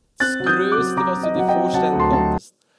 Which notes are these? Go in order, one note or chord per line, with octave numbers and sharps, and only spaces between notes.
C4 F#6 A6
F#3
D#6 G6
C4
D6 F#6
F#3
F#3 A#5 D6
C4
D#5
F#3 F#5
D#5 G5
C4
F#3 F#5 A5
D2
A5 C6
F#3 A5